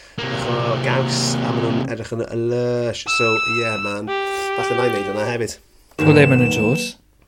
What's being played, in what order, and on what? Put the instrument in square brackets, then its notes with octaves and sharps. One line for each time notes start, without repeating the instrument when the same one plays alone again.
[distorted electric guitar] C3 A#3
[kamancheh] E6
G4
[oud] D#2 G#2 [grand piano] D#3 [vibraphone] F#3 A#3 B4 [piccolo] E7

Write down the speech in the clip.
bach o gaws, a maen nhw'n edrych yn lush. So, yeah, man. Falle na i wneud hwnna hefyd. O le maen nhw'n dod?